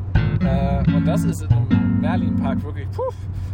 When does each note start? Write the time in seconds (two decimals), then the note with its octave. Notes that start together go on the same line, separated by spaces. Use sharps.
0.15 G#1 A#2 D3
0.41 C2 F3 F#3
0.87 E3 F3 A3 C#4
1.50 A#2
1.71 G#2 F#3 A#3 C4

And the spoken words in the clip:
Äh, und das ist in einem Merlin-Park wirklich, puff,